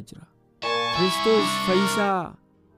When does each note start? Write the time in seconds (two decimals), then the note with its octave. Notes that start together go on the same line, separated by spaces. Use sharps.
0.63 A#2 G#5 A5 C#6
0.95 C2 E4 E5 G#5
1.39 D4
1.73 A#4